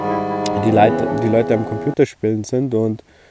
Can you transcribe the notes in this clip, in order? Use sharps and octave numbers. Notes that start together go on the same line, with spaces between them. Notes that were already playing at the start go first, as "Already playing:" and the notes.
Already playing: G#2 D#3 G3
E4
E4
D#4
D4
E2 C#3 E3 C4
B3
C4
C#4
D4
D#4
C#4
C4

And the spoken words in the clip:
die Leute, die Leute am Computer spielen sind und